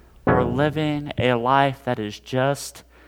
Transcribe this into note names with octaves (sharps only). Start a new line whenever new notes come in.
G#1 C#2 B2 F#3 B3 C#4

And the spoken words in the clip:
or living a life that is just